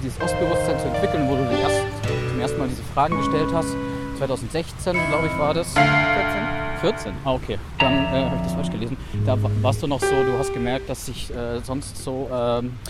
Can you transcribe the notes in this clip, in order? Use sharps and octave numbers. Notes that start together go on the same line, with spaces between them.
D#3 C5 F5
D5
D4 G4
B2 D3
G#3 C#4 B4 C#6
G#2 D#3 F3 C4 E4 E5 B5 C#7
D2 F5 C7
F2 D3 C#5 E5 A#5
G#2
G4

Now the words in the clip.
dieses Ostbewusstsein zu entwickeln, wo du die erst, zum ersten Mal diese Fragen gestellt hast, 2016, glaube ich, war das. 14. 14? Ah, okay. Dann äh, habe ich das falsch gelesen. Da wa- warst du noch so, du hast gemerkt, dass sich äh, sonst so ähm,